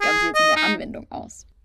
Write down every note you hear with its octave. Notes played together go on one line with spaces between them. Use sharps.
G#4
D#5
D#4